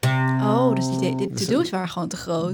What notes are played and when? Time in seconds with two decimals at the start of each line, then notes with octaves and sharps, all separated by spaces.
0.03 C3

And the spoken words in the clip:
Oh, dus die, die Dus, to-do's waren gewoon te groot.